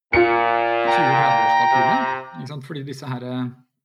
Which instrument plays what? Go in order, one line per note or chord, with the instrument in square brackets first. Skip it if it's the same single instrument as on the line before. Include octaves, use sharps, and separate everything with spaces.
[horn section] A#2 [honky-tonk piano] F4 C#7
[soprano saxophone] G5 [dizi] A#5
[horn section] C3